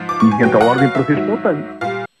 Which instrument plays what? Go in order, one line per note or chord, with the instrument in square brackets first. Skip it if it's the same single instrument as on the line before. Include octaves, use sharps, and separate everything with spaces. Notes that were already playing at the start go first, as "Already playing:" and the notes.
Already playing: [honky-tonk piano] G#2 F3
D6
C#6
G#5
B2 F#3 G5
F#5
F5
E5
G#2 D#3 F#3
A#2 G3 F5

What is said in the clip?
mediante a ordem para ser espontâneo.